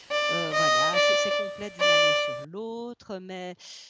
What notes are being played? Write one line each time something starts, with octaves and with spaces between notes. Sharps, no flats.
D5
D#5
D5
D5